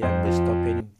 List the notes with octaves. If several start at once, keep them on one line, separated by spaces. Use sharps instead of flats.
F2 C5
F3